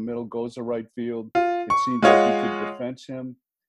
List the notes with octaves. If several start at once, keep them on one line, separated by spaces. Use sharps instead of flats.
F4
C#6
G#3 F4 C#5 D#5 F#5